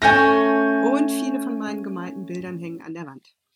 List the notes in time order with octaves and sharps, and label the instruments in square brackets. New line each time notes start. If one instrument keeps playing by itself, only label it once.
[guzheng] A3 C#4 [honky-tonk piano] G#5 G6 A#6